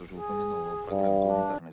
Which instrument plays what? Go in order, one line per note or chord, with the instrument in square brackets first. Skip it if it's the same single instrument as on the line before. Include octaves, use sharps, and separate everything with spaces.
[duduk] G#4
[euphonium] G2
[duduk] D4